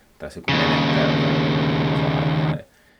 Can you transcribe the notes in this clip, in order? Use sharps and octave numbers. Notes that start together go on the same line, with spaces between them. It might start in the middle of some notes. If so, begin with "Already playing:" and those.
D#2 C#3